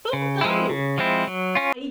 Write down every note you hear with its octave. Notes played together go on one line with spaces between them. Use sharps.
C#3
F3 G#3 C4 E4
C#3
F3 G#3 C4 E4
F#3
C#4 F4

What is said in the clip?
plantando aí